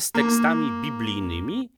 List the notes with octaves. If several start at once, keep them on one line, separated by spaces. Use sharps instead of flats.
A#3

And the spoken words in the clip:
z tekstami biblijnymi,